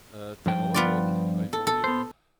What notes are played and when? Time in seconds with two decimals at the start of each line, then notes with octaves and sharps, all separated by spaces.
0.46 G2 F3 G5
0.74 B3 F4 D5
1.53 A4
1.67 A4
1.84 B3 C5